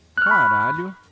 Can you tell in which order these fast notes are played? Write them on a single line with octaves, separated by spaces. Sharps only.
F#6 F6 C#6 B5